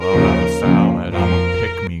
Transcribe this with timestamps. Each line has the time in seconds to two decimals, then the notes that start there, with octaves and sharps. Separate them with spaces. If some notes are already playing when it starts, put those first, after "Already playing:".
Already playing: A#4
0.11 D#2 C#3 F3
0.61 D#2 C#3 F3
1.12 F2 F3 A#4